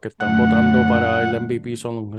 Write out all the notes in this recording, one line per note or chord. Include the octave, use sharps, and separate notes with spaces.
F#2 D3 A3 F#5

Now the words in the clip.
que están votando para el MVP son